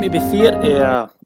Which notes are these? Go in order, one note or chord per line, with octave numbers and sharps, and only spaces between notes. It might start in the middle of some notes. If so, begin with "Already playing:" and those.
Already playing: G1 F2 F5
F2 F5
G#3 D#5
G1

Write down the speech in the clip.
to be fear uh,